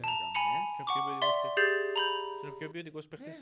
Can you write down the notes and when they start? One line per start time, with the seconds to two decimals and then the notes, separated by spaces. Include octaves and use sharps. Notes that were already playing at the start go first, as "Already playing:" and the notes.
0.04 A5 A#5
0.34 G#5 B5 C#7 F7
0.87 F#5 C#6 D6
1.22 D5 E5 C6
1.57 G4 G#4 G6 A6 C7
1.96 A#5 B5 G6